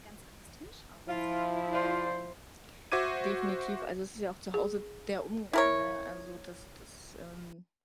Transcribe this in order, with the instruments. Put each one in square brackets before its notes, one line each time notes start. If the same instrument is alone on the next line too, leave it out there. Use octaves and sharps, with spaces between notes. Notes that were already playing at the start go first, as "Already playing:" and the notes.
[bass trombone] F3 [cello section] E4 [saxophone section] F4
[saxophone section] F4 D5 [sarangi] C5
[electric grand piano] F#4 C5 E5 D6 G#6 D#7
[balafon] G#4
[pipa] E4 A#4 C#5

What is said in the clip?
ganz anders hinschauen müssen? Definitiv. Also es ist ja auch zu Hause der Umgang. Ne? Also das, das ähm,